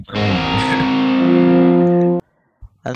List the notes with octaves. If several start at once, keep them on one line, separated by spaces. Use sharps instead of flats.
C4 A#4
F3